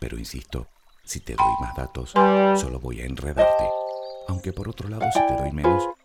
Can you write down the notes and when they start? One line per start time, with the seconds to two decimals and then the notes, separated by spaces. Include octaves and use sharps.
1.38 G5 B5 C6
2.16 G3 B4 G#5 C6
3.37 G4 C5 D#5 A5
5.01 F5 F#5
5.15 E4 D5 G5 G#5
5.64 F4 G#4 B4 C5